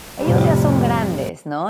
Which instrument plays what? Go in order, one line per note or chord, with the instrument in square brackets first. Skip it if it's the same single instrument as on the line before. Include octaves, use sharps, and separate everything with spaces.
[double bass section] F2 A2 C3 G3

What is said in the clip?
Ellos ya son grandes, ¿no?